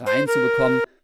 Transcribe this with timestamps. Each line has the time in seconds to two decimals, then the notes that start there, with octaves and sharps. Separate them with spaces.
0.06 C5
0.27 A#4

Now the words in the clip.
reinzubekommen.